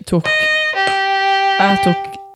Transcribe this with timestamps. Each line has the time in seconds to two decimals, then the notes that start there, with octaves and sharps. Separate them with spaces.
0.25 D#5
0.76 G4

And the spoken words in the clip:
tok Jeg tok